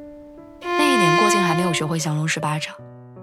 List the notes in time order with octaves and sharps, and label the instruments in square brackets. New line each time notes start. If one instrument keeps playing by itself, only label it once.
[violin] F4